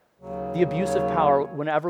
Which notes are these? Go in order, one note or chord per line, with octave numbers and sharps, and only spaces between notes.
D#2 C#3 F#3
C#5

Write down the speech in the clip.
the abuse of power whenever